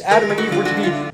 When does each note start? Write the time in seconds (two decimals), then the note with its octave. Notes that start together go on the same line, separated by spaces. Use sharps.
0.11 G#3 A#4
0.30 G#3
0.38 F#4
0.48 D3 F4
0.65 D4 F#4
0.83 D3 F4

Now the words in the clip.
Adam and Eve were to be